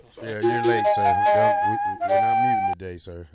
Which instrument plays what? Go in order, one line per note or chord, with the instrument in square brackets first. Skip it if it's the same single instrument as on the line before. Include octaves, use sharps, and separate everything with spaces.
[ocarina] F4 [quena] G#5
[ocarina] F4
D#5
F5
D#5
[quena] F5
[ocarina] D5 [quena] G5